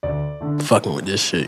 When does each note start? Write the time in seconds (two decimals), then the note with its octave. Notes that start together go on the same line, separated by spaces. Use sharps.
0.03 D2 D5
0.41 D3 A3